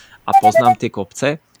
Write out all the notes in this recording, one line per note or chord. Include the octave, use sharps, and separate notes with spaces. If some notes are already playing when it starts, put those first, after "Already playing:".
G5
F#5
E5
F#5